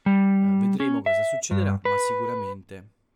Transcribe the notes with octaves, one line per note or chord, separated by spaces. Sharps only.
G3
C#4
E5
G2
B4